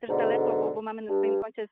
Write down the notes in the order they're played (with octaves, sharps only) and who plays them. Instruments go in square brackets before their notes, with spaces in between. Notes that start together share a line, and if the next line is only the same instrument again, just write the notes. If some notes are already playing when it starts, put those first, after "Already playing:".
[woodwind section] G#2 B2 D3
G2